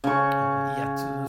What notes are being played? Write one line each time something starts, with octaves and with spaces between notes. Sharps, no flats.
C#3 C#6